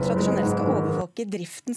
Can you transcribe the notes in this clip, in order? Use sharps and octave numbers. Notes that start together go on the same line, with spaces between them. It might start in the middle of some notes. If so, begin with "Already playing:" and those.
Already playing: F#1 B4
G#3
G#2
D#3